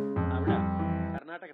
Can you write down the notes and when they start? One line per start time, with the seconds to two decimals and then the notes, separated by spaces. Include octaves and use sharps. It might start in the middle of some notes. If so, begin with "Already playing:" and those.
Already playing: C#3 G#3
0.16 F2
0.47 F2 G3
0.79 E3